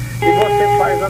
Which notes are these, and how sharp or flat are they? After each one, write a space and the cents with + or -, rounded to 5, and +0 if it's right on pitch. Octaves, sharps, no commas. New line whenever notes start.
G#4 -25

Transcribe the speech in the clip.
E você faz a